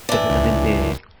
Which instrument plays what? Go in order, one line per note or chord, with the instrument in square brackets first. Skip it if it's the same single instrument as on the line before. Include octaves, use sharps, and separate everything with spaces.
[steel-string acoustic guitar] E3 D4
[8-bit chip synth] C#2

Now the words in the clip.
perfectamente